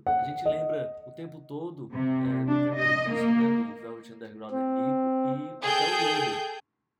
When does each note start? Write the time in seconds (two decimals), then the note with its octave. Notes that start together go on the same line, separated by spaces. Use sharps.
0.07 F#5
0.46 D#5
1.92 C3
2.47 D4
2.76 D#5
3.12 A#3
4.51 C4
5.64 G#4 A4 G5 G6